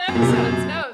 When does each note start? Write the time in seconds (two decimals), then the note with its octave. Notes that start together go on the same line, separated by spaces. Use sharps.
0.08 F#2
0.15 A#2
0.22 C3
0.29 B2
0.36 F#2